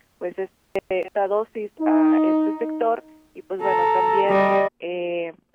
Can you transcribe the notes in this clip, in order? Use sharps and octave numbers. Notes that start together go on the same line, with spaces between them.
D#4
A4 A#5
G3 D#5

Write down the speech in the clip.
pues este, esta dosis a este sector. Y pues bueno también eh,